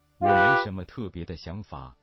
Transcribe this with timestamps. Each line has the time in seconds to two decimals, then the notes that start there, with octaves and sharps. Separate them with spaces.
0.22 F4
0.25 G4
0.28 B4